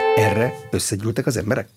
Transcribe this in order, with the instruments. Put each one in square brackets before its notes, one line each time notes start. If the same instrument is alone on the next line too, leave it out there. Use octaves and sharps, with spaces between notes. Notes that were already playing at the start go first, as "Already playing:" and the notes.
Already playing: [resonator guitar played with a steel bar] C4 [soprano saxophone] A4